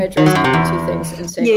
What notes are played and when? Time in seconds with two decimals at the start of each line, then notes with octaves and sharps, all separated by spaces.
0.17 D#3
0.26 F#3
0.35 F#2
0.44 C3
0.53 E2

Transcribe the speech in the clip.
I addressed 52 things in saying yeah.